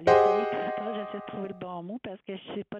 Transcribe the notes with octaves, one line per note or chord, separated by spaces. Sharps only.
G4 G#4 C5 D#5 F#5 G5